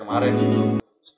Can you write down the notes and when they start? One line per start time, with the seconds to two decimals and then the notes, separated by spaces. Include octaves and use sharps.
0.11 A2 G#3 B3 D4 F#4
0.24 D4
0.39 C#4
0.52 C#4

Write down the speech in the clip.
kemarin gitu.